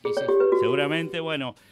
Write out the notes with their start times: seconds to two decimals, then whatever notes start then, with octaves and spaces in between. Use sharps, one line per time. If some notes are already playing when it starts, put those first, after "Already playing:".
0.05 G#4
0.17 C#5
0.29 G4
0.40 B4
0.52 F#4